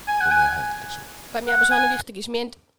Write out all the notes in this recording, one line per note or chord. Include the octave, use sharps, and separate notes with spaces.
G#5
F#5
G#5
F#5
G#5